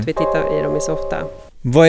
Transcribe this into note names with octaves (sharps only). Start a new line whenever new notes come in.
G4 C5 C#5 D#5 G#5 C6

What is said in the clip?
att vi tittar i dem i så ofta. Vad